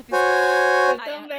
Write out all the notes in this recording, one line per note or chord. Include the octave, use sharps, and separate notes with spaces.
F#4 C5 C#5 G#5